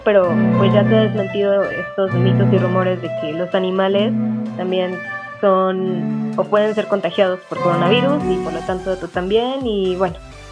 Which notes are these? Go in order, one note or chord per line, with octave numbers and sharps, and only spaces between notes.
B2 F#3 A3 D5
C5
D5
E5
D5
B2 F#3 A3 D5
D5
E5
B2 A3
D5
D3 A3
E5
D5
D3 F#3 B3 C5
B4
F#4